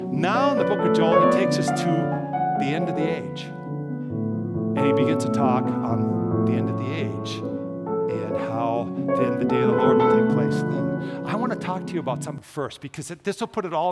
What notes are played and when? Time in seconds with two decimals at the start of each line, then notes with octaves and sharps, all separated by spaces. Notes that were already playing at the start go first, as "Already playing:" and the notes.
Already playing: B2 F#3 C#4
0.12 B2
0.35 C#4 D5
0.57 F3 B4
0.79 A3 A4
1.01 F3 B4
1.12 C#5
1.22 B3 D5
1.45 D3
1.67 F3 F5
1.89 D3
2.11 C#4 G#5
2.33 F3 F#5
2.55 G#3 F5
2.78 F3 C#5
2.94 A4
3.00 B3 B4
3.22 D3
3.44 F3
3.66 D3
3.89 B3
4.10 A2
4.32 F3
4.54 A2
4.76 C#4 A4
4.99 B2
5.22 A3
5.43 B2
5.65 B3
5.87 A2
6.09 F3
6.31 A2
6.54 C#4
6.76 F3
6.98 G#3
7.20 F3
7.42 C#4 B4
7.64 F3
7.86 G#3 A4
8.09 F3 B4
8.30 C#4 C#5
8.52 C#3
8.74 F#3
8.97 C#3
9.08 C#5
9.19 B3 B4
9.41 B2
9.49 A4
9.64 G#3
9.72 B4
9.78 A4
9.86 B2
10.00 A4
10.07 A3 B4
10.29 D3
10.52 F3
10.73 C#4
10.96 C#4
11.18 F3
11.41 G#3
11.62 F3
11.84 B3
12.06 D3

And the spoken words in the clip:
Now in the book of Joel, he takes us to the end of the age. And he begins to talk on the end of the age and how then the day of the Lord will take place then. I want to talk to you about something first because this will put it all